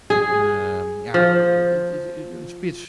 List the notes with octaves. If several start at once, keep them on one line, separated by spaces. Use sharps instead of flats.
G#4
F3